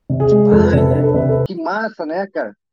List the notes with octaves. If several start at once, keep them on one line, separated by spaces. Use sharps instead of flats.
C3
G#4
G#3
F2 A4
B4
C3 A4
D4 B4
A4
C3 B4
A4